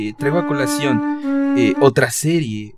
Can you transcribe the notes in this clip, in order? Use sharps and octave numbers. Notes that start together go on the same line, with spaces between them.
D4
C#4
D4